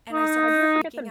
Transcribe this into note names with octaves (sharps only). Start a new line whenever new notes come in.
D#4